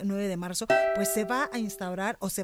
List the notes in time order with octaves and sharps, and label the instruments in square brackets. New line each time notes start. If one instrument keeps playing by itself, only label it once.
[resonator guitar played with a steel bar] G4 E5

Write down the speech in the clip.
9 de marzo pues se va a instaurar o se